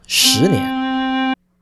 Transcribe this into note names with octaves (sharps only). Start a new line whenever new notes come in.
C4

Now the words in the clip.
十年。